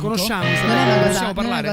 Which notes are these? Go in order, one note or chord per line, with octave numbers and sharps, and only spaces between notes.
C2 C3 D#5
F4 G#5
F#3 G3 G4 D#5